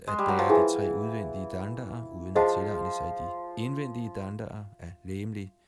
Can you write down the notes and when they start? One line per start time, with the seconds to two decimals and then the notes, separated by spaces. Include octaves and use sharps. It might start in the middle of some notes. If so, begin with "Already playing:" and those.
0.08 G#3
0.19 G3
0.28 F#3
0.39 F3
0.49 E3 E4 G#4 B4 E5 G#5
2.35 F3 G#4 C5 D#5 F#5 A5